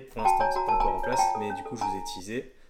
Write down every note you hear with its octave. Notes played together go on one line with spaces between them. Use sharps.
A#5
F#4 G5 A5
C#5 G#5 A#5
F#4 A#5
A#4 A5
G#5 A#5
F4
C#5
A#5
F4 G5 A5
A4
C#4
A4
C#4 G#5 A#5
E4